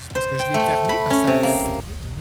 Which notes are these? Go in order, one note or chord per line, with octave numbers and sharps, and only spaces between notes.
C5
G5
A3
B5
C#4
C3
A#3